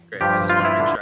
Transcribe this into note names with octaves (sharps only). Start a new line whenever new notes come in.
G2 F3 G4
F4
E4
D3